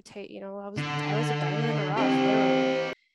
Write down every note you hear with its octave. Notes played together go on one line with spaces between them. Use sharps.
D3
C4 G4 D#5